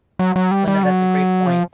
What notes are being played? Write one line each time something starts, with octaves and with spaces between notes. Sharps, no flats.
F#3
F#3
G3
G3
F#3
F3